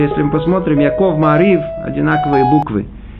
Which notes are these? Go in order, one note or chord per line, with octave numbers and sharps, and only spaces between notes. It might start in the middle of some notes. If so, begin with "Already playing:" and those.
Already playing: G#4 A4
G#4
B4
D#5
E5
F#5
G#5